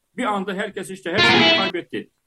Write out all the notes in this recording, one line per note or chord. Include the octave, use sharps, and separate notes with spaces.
F4
A#4
B3
G#4
E4